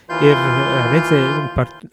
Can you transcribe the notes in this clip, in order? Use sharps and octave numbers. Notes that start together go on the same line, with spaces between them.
D#2 E3 F4 C6 G6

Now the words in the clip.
ir redzējumi par